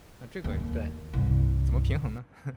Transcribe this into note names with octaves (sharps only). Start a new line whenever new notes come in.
D#2
C2 G2